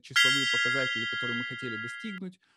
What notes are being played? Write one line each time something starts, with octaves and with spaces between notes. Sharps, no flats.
F6 G#6 B6 C7 F7 G7